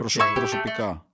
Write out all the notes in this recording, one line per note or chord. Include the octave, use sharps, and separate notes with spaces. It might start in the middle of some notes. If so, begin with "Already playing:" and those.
E4 C#6 E6
G4
A3
A3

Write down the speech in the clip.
Προσω- προσωπικά.